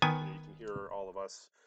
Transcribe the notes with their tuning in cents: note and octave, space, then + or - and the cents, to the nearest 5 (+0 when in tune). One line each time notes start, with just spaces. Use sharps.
D#3 +0 B3 +0 G#5 +0